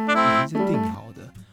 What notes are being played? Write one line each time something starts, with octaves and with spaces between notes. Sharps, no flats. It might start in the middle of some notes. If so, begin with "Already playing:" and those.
Already playing: A3
D4
C4 E4
A3
G3
A3